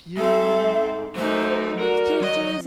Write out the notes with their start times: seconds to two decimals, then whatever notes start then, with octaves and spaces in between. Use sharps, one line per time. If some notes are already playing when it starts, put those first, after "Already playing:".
0.18 G#2 C4 A4 E5
1.16 F#3 A3 D#4 C5 E5
1.79 F#4 A#4 D5
2.22 F#3 D#5